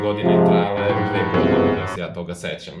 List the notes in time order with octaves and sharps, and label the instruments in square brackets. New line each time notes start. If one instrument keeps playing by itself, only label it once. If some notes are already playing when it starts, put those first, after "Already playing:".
Already playing: [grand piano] G#2
[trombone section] F2 C3 F3 G#3
[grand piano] G2
A2
G#2
G2
[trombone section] C2 C3 F3 G#3 B3 [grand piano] F#2
[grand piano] G2